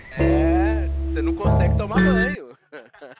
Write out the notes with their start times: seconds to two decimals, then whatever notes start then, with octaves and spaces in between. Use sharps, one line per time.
0.19 C#2 E4
1.45 D2 G#2
1.95 G#1 F#3 A6